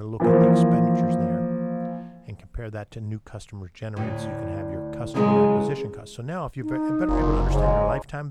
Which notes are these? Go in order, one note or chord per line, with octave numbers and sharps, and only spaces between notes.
E3 F3 A#3
D2 A2
C#3 E3 F#3 G#3 G#4
D#4
F#1 A#2
G#2 C#5